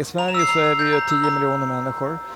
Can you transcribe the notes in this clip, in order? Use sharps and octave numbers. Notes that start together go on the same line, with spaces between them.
A#5 F7
E7
E6 C7
A#5 F7
E6
G6
A#5
E6
A#5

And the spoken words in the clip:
I Sverige så är vi ju 10 miljoner människor